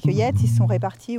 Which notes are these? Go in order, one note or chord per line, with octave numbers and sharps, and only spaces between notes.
D3
A2
G2
A#2